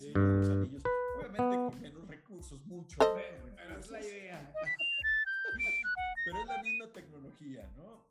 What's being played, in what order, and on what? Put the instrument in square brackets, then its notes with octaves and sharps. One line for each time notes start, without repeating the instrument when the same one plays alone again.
[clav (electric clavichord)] G2
B4
B3
[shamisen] A4 C5 D#5
[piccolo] D#5
B6
F7
A6
G6
D7
F#6
F#5
A#6
A#5
G5
D#7